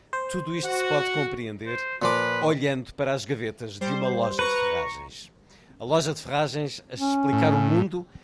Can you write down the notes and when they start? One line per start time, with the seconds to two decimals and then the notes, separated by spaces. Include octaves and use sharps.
0.13 C5
0.64 F#4 F#5
1.67 C5
2.02 A#2 F3 B4 D6
3.81 G3 C5
4.39 B4 A#5 C#6
6.97 C#4
7.32 A2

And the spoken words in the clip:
Tudo isto se pode compreender olhando para as gavetas de uma loja de ferragens. A loja de ferragens a explicar o mundo.